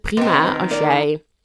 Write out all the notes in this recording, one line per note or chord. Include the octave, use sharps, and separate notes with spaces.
B2 B3 C4
D#3
A#4 D5